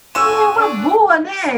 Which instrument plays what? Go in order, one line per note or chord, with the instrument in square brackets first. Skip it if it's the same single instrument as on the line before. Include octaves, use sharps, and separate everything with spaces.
[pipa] C#3 C#4 F#4 [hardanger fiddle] G#5 [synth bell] C6 C#6 [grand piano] E6 E7
[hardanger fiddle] D4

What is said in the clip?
É uma boa, né?